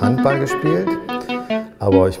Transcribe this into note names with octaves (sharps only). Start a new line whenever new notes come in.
B3
B3
F#4
E4
F#4
F#4
E4
B3
B3
A3
C#4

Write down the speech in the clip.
Handball gespielt, aber ich